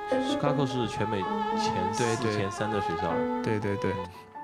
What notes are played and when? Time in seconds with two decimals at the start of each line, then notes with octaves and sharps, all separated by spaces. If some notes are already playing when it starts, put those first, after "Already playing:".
Already playing: G#4
0.11 C4
0.29 D4
0.46 C4 G#4
0.98 A4
1.26 G#3
1.52 A3
2.05 F4
2.58 G#4
3.10 B3 A4
3.63 B4